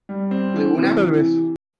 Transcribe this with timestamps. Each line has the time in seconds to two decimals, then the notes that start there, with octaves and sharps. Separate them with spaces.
0.09 G3
0.31 C4
0.54 E3
0.77 C3
0.99 E3